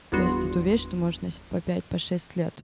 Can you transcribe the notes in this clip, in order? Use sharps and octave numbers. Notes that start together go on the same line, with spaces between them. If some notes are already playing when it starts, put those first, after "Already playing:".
G1 E2 B3 F#4 C6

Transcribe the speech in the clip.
То есть эту вещь ты можешь носить по 5 по 6 лет.